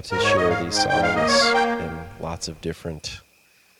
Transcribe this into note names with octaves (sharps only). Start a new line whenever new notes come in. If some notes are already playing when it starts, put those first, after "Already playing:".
G#2 A#4
C#5
G#2 D#5
F5
G#2
G5
G#2 G5
F5
A#3 D#5
C#5
A#3 F5
G5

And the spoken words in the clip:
to share these songs in lots of different